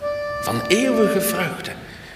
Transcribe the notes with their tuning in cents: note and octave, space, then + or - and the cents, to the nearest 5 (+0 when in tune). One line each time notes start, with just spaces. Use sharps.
D5 +0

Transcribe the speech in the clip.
Van eeuwige vreugde,